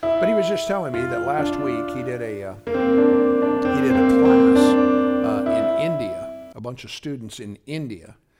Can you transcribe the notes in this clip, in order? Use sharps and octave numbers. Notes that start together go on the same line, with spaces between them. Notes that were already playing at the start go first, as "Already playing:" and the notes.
E4
F4
D4
A#3
C4
D4
D4
C4
C4
A#3
C4
D4
E4